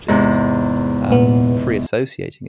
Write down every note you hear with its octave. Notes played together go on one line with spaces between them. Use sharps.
E2 G#2 C3
A#2 B3